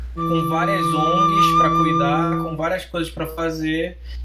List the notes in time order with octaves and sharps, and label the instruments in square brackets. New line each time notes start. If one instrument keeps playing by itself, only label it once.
[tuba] E3 [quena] D6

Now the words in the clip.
com várias ONGs para cuidar, com várias coisas para fazer,